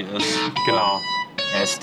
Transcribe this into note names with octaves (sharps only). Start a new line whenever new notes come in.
D#4 A4
B5
C#5